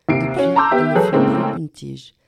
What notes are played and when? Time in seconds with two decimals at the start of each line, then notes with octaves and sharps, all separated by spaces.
0.09 D#2 C3 C7 D7
0.36 C#4 F#4
0.56 A5 A#5 C6 D6 E6 G6
0.71 B3 G4 E5
0.95 F#3 G#4 A4 B4
1.13 A2 C#3 G#3 A#3 C4